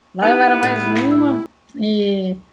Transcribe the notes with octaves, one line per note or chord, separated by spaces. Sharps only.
B3 D#4 E4 G4
A2
E6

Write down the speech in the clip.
Lá eu era mais uma e